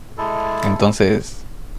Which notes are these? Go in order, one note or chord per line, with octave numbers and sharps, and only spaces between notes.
G#3 E4 A4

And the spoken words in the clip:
Entonces,